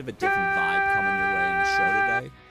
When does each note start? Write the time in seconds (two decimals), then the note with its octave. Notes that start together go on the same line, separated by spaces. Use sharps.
0.21 F#4
0.26 G4